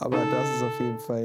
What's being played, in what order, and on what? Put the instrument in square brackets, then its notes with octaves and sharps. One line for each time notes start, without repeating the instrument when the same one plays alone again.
[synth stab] C#3 D#4 [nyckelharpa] A4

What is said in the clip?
aber das ist auf jeden Fall